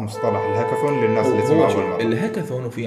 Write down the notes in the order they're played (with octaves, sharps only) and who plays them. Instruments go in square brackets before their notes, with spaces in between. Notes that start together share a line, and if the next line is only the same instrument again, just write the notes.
[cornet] A4 [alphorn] B4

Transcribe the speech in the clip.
مصطلح الهاكاثون للناس اللي تسمع أول مرة. الهاكاثون وفي